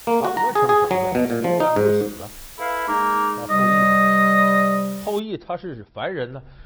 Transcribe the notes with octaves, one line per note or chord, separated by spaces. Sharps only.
A#3
F#4
A#5
G#4
G#4
F#3
B2
A#2
F3
D#4
G#2
E4 A4 B4 F5
G#3 A#3 D#4
C3 G3 D#5